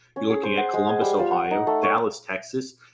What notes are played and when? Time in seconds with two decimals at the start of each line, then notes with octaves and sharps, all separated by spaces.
0.16 C#4
0.30 G#4
0.43 C5
0.57 F#5
0.73 G#3
0.89 G#5
1.01 G3
1.19 F4
1.31 F#5
1.51 D#4
1.67 A3
1.83 C#5